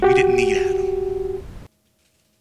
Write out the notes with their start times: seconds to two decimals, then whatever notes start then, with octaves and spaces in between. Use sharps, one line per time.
0.02 F#4 G4